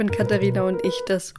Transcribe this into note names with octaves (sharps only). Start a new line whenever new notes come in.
F#2 A#4
A#2
B4
A#2
B2
B4
A#4
B4